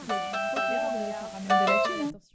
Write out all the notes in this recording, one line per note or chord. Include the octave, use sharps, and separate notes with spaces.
D5 F#5
E5 G5
E5 G5
D5 F#5
C5 E5
D5